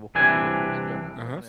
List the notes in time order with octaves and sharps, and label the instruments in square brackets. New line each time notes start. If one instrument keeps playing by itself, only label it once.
[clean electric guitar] C2 C3 E3 D4 G#5